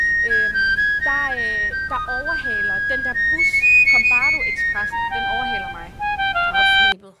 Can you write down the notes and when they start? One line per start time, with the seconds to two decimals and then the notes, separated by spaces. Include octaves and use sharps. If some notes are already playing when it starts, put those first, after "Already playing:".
Already playing: A#6
0.30 G#6
0.54 G6
0.77 G#6
1.01 A#6
1.30 G#6
1.36 A#6
1.72 G6
1.90 D#6
2.08 G6
2.25 G6
2.44 G#6
3.14 A#6
3.38 C#7
3.52 C#7
3.62 D#7
3.86 C#7
4.04 D#7
4.21 C#7
4.40 C7
4.57 A#6
4.75 G#6
4.92 A#5
5.11 G5
6.00 G#5
6.17 G5
6.34 F5
6.53 G5